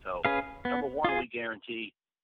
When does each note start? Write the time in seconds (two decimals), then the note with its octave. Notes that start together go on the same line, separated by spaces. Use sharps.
0.25 C#4 G#4 B4 F5
0.65 B3
1.05 F4 G#4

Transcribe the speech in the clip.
So, number one, we guarantee